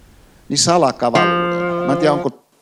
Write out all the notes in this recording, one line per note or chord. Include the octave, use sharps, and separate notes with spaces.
F3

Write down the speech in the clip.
niin salakavaluuden. Mä en tiedä, onko